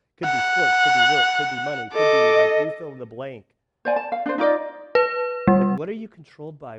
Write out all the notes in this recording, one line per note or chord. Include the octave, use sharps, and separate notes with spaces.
F#5
A4 D#5 D6
C5 D5 G#5
A5
F5
D4 C5
D#4 F4 D5 D#5
B4
G3